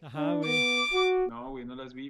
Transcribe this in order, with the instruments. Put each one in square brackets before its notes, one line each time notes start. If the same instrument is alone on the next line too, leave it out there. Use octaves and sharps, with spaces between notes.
[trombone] D4
[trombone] B3 [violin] D6
[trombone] F#4